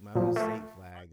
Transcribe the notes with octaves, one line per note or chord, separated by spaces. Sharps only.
A#2 F3
A3